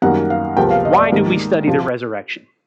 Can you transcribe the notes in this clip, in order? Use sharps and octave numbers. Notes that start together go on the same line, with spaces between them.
F#2 D#3 G3 A#3 F#5
F5
C#2 C3 F3 A#3 G5
F5
D#5
D5
G#2 D#3 G3 A#3
C3 F3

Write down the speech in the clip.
Why do we study the resurrection?